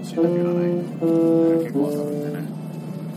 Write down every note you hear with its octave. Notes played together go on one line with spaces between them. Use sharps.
E3
F3
E3
C#3
D3